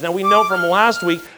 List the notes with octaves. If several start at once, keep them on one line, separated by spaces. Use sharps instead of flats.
D6
F6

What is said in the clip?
Now, we know from last week